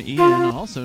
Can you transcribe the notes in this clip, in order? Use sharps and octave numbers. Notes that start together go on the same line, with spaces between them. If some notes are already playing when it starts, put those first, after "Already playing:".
F4